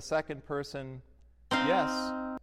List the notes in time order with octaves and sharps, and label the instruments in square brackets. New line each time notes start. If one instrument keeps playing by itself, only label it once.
[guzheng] C4 D#4 F5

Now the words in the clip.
second person, Yes,